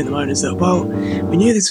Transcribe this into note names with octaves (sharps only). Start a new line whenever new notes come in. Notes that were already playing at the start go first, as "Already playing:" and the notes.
Already playing: A2
F#2
G2
F#2
G2
A2
G2
F#2
A2